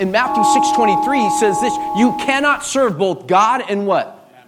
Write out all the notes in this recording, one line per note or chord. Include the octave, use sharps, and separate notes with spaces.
D#4 F4 D#5 G#5 A5 C#6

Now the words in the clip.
In Matthew 6:23, he says this, you cannot serve both God and what?